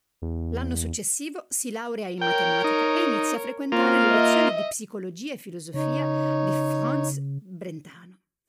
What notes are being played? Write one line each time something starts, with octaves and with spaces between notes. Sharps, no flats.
E2
A#4 C#5 G5
D#4
A#3 C4 C#4 F4
D#5 E5
C#3 D#4 C#5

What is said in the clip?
L'anno successivo si laurea in matematica e inizia a frequentare le lezioni di psicologia e filosofia di Franz Brentano.